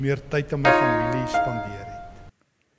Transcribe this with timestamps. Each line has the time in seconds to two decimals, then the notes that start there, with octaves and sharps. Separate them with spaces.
0.65 D#4 F4 C#5 F5
1.34 F5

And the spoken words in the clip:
meer tyd aan my familie spandeer het.